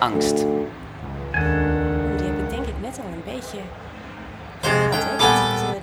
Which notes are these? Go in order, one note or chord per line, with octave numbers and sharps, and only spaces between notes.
D2
C#2
D#2 D#3 D4 A4 F#5 G#5
F2 C3 G#3 C5
G#2 C#4 A4 G5
A#2 G3 B3 A4 G#5 D6